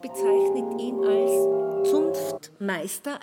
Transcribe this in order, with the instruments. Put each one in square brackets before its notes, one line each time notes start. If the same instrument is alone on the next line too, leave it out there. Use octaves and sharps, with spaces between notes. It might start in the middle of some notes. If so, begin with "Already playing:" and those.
Already playing: [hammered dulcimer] F3
C3 A#5
G#3 C6
A#2
A#3
E3
G3 C6
C#5
A#2
E5
G3
E3
E3 F5
G5
G2 F5
E5
F3 C#5
G#2
E3 E5